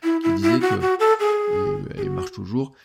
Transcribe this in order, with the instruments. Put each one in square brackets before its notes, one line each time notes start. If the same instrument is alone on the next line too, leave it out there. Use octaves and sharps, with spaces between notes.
[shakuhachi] E4
E4
E4
F#4
F#4
A4
G#4
G#4
F#4